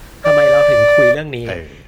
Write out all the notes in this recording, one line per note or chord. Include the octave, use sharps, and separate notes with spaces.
D5